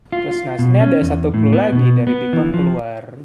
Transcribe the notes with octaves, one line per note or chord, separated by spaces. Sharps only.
F4
F4
B2
C#4
E2
A2
B3
B2
B3
E3
F3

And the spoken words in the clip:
Terus nah ini ada satu clue lagi dari Big Mom keluar.